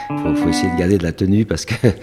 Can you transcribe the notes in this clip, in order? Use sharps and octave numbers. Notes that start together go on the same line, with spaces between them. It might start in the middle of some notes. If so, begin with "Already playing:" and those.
Already playing: G#5
D3
D4
B3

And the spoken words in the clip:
Il faut, essayer de garder de la tenue parce que